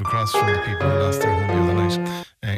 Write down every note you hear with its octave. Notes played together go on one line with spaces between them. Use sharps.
D6
G#4
G#6
C#3
A4
F3
F3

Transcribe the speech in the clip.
across from the people who lost their home the other night uh,